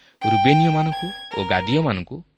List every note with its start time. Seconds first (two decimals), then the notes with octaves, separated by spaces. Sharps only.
0.21 G5
0.93 G#6
1.31 A#4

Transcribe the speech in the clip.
ରୁବେନିୟମାନଙ୍କୁ ଓ ଗାଦିଓମାନଙ୍କୁ